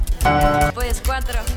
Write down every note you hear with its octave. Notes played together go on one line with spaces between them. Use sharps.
D3 F#5
D3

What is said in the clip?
Grupo 10 4,